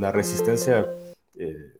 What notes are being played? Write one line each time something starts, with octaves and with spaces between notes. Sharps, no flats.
F3 G#4
A4
C5
C5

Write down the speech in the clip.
la resistencia, eh,